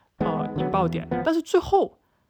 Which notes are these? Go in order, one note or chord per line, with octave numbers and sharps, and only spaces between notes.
D#3 G#3 B3
D3 F#3 B3
E2
G#1 F3 B3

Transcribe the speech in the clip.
呃引爆点。但是最后，